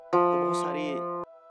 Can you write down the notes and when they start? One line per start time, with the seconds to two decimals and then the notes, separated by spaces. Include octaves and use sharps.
0.13 F3